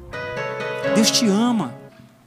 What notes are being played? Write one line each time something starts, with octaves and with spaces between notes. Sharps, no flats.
B4 D#5
A4 C#5
B4 D#5
C#3 G#3 C#5 E5